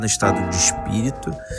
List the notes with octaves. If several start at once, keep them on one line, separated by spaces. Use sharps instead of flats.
F2 A#3 E4 G4 E5 G#5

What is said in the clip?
no estado de espírito